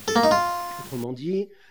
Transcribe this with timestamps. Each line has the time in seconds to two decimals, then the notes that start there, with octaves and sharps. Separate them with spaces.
0.08 A4
0.16 A#3
0.23 D#4
0.31 F4